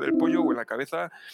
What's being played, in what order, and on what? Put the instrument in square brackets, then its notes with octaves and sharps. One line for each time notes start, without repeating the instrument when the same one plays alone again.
[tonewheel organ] E4
D#4
C4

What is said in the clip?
del pollo o en la cabeza